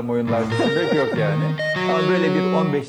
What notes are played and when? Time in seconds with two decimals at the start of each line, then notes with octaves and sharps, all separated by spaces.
0.27 A2
0.52 A#4
1.17 D#3
1.59 D#5
1.76 F#3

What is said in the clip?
moyunlar düşünmek yok yani. Ama böyle bir 15